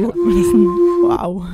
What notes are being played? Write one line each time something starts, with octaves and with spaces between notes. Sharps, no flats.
F4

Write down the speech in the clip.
Ja. Men sådan, wow.